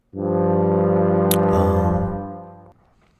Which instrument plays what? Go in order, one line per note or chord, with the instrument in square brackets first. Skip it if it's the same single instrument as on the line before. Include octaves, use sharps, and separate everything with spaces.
[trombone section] G2 F3